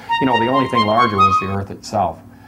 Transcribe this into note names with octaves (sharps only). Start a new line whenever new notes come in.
A#5
A#5
C6
C6
C#6
D#6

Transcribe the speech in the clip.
you know, the only thing larger was the Earth itself.